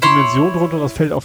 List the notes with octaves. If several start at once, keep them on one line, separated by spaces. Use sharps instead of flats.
E4 C#5 C6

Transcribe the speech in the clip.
Dimensionen drunter und das fällt auf